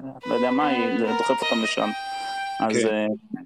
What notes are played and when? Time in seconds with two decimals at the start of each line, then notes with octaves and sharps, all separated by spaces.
0.23 B4
0.60 B3
1.06 A#4
1.42 D#5
1.80 G5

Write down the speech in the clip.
לא יודע מה היא, זה דוחף אותם לשם. אז כן.